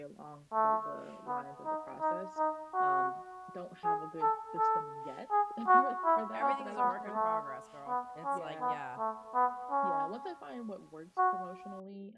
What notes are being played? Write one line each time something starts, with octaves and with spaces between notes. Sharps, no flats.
A3
B3
D#4
D#4
D#4
F#4
G#4
A4
A4
G#4
F#4
E4
C#4
B3
A3
B3
C#4
B3
A3
B3
C#4
F#4